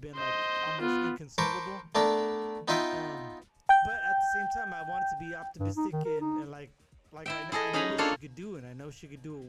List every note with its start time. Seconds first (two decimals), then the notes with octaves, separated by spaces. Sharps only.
0.16 C5 D#5
0.81 B3 F4
1.38 A#4 C5 A5 B5 C#6 D6
1.95 A3 B3 D4 A#4 A5
2.68 B3 D#4 F4 D#5 E5 G5
3.69 G5 G6
5.59 G2
5.77 D#4
5.92 D#3
6.05 A#4
6.21 D#4
7.26 E4 E5 G5
7.52 E4 G#4 A4 D#5
7.73 C#4 D#4 G#4 A#5 B5
7.98 A#3 D4 F4 A4 C#5